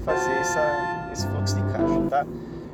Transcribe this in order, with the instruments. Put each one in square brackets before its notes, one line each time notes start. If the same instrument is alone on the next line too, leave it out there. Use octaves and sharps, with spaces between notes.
[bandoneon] F4 A5 [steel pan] F#4 C5
[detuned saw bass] G2 [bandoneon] C3
[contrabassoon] G1 [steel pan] E4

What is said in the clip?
fazer essa, esse fluxo de caixa, tá?